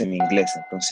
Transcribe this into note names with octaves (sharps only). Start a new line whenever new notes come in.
F#5